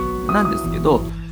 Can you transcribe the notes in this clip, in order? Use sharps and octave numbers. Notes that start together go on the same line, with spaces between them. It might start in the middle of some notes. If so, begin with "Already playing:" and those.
Already playing: F#3 C#6
E4 D#6
D#6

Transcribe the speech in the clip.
なんですけど